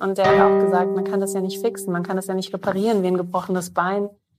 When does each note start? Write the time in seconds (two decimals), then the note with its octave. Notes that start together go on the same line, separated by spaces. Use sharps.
0.24 G3 D#5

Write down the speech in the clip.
Und der hat auch gesagt, man kann das ja nicht fixen, man kann das ja nicht reparieren wie ein gebrochenes Bein,